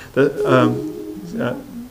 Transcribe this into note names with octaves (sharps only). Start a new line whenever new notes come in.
G#4
F4
D#4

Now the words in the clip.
Da, äh,